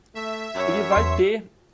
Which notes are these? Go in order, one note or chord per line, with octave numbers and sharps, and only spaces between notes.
A3 E5
F#2 C#5
E2 C6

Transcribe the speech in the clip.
ele vai ter